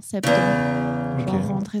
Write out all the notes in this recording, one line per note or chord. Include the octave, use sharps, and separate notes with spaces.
E2 C#3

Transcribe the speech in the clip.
septembre, Ok. genre rentrée